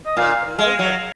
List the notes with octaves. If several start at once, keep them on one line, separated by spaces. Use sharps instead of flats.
D#5
A#2 F5
G#3 F5
F#3